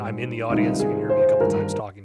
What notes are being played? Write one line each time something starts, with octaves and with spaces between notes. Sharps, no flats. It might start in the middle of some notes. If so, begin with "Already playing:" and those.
Already playing: G#2 G3 G#3
C#2 C3 D#3 G3 D#4
G#4
C5
G2 D#3 G3 A#4